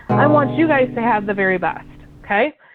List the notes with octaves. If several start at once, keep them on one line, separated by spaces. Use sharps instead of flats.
B2 D3 G#3